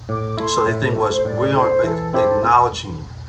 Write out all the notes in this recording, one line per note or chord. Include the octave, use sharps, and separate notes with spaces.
A2 D6
A3 E4 C6
A2 E5
G4
A3 E4 A4
C5
A2 D5
A3 E4 C5
E3 A4
C4 E4 G4 A4 C5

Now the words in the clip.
So the thing was, we aren't acknowledging